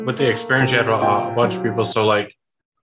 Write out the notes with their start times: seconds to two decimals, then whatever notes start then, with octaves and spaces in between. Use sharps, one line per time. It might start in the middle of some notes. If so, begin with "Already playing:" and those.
Already playing: A3
0.19 A#3
0.61 C3
1.02 A#2 G5
1.43 F#3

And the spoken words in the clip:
With the experience, you had a, a bunch of people. So, like,